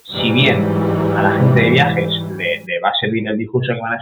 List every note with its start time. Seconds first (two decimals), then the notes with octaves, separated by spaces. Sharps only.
0.12 G#2 E3 F#3 G3